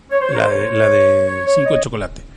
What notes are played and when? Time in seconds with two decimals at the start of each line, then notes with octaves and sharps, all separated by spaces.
0.11 C#5
0.21 C5
0.31 C#5
0.36 A#4
0.40 C5
0.50 C#5
1.28 C#5
1.46 C#5
1.66 D#5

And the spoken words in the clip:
la de la de cinco de chocolate?